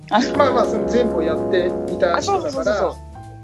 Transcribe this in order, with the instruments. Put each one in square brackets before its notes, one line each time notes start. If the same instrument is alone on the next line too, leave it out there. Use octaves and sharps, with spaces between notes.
[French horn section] F#3 G#3 B3 C#4 F4